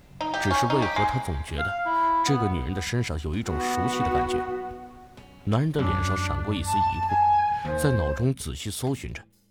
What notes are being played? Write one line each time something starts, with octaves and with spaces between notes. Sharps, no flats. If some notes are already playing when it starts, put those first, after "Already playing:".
D#4
G4
C#4
D#4
G4
G#3
F5
E4
B3
B3 F#4
F#2 D4
A5
G#5
D#2 C5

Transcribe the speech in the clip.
只是为何他总觉得这个女人的身上有一种熟悉的感觉？男人的脸上闪过一丝疑惑，在脑中仔细搜寻着，